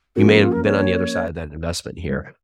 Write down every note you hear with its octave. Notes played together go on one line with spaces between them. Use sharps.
F3 A#3 C#4 F#4
D#4
F4
A#4
C#5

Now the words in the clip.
you may have been on the other side of that investment here.